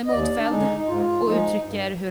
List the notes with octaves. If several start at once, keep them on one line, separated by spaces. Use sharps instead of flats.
D#5
D#2 D5
D4
D3 G#3 D#4
D#4
G#2 F4
F3 G#3 D#4
G2